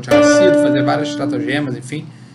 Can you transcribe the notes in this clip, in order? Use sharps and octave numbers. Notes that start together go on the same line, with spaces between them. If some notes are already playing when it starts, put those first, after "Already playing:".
D4 D5